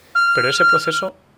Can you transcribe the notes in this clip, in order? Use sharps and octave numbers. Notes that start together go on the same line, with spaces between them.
F6